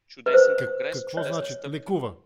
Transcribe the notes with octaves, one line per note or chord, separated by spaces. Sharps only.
B4
C5
C#5